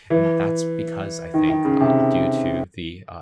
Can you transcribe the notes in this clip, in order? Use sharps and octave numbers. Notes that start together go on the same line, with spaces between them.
E3
D#3
D#3
C#3
C3